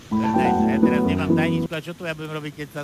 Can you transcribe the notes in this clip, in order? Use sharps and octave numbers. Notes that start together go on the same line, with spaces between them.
A2 B5
A5
F#3 B3 G5
F#5 A5
A2
F#3 B3
F#2
E3 B3